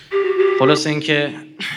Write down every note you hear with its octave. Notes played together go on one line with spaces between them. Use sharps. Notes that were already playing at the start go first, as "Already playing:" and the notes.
G4
F#4
G4